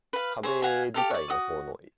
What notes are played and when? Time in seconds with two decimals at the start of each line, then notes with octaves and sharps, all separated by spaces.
0.13 B4 F5
0.43 G#4 C5 C#5
0.62 F5 F#5 G#5
0.94 G4 A4 F5
1.10 C#5 D5
1.30 F#4 D#6